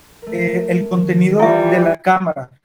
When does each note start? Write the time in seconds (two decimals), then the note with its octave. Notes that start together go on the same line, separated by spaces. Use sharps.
0.22 A3 A#4
0.92 D#3
1.39 E3 G3 E4 F4 E5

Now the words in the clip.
eh, el contenido de la cámara.